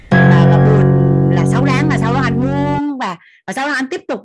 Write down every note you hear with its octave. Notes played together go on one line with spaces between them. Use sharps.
F#1 G#6